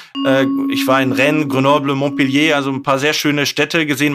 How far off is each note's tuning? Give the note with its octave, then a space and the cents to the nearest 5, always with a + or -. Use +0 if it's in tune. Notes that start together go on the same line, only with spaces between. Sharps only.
C#4 -15
C#4 +10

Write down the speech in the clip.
Äh, ich war in Rennes, Grenoble, Montpellier, also ein paar sehr schöne Städte gesehen.